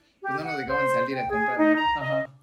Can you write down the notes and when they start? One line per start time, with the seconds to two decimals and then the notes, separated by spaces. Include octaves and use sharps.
0.22 G4
0.45 F#5
0.67 C5
1.13 G5
1.30 G#4
1.58 D#4
1.75 A#5
2.01 D#5